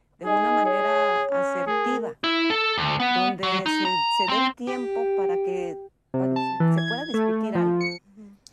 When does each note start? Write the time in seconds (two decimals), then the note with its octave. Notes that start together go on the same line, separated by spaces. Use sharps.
0.25 D#4 G#4 D#5 G#5
0.65 G#4 C#5
1.32 C#4
1.67 A3 G#4 A#4
2.24 E4
2.50 A4
2.78 D2
3.00 B3
3.43 F#3
3.66 D#4
3.85 A#5
4.29 C4
4.67 G4
6.14 C3
6.36 A5
6.60 E3
6.78 G#6
7.14 A3
7.55 F3
7.81 C#7